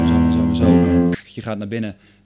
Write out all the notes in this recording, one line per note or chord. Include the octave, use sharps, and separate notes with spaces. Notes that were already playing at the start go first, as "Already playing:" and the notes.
Already playing: E2
F2